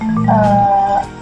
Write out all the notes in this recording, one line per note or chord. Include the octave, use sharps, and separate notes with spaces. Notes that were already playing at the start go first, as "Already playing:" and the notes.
A3
E3
A#2
G3